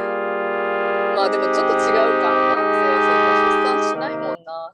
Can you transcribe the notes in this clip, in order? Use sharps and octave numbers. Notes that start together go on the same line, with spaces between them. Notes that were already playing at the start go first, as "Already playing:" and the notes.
Already playing: G3 A#3 F4 G#4
G#3 C4 D#4 G4
G#3 D#4 G4
C3 D#3 A#3